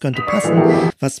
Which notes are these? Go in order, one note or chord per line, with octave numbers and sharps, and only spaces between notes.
D#6 B6 F7
D5 C#6 E6 G#6 C7 C#7
A2 D3 E3 F3 G#3
B3 E4 F#4 G4 A4 A#4
A1 F2 F3 G4 B6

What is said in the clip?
könnte passen, was